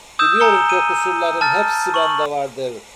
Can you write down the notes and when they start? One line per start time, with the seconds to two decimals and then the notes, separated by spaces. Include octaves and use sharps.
0.19 D#6 E6 G6 E7
0.40 G#5 A#5 C#7 G7
0.69 D#7
1.41 A5 F6 A6
1.94 C#6 F#7